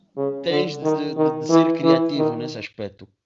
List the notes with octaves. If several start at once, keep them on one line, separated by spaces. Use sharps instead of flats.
C#3
D3
D#3
D#3
E3
E3
D#3